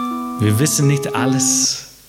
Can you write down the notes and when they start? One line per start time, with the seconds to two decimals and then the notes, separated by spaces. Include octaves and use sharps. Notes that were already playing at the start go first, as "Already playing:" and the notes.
Already playing: B3 D6
0.11 E4
0.47 A3
0.83 G#4
1.18 C4